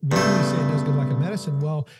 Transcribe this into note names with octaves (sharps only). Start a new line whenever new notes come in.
G2 C#3 A3 B3